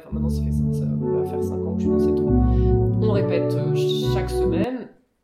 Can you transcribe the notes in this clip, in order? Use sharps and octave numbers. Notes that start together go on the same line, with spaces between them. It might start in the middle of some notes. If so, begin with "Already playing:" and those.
D2 D3 A3
F#2 D3 A3
F#2 F#3 B3 F#4 A4
F#2 F#3 A3
E2 D3 A3 D4 F#4
B1 A2 F#3 B3 F#4
A1 A2 F#3 B3
B2 F#3 D4 A4 D5
D3 A3 F#4
B1 B2 B3 F#4 B4
A2 F#3 B3 E4